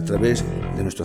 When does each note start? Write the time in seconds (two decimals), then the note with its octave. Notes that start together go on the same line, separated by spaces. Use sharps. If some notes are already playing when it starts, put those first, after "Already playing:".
Already playing: E3
0.15 F1
0.38 F1
0.61 F1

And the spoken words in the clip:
través de nuestro